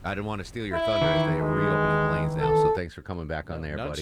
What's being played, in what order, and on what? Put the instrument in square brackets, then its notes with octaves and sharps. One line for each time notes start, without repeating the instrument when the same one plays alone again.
[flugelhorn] E4
[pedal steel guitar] D#3 E3
[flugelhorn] G#3
A4